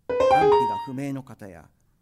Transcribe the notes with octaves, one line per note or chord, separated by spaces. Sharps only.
B4
C5
G5
G#4
A#5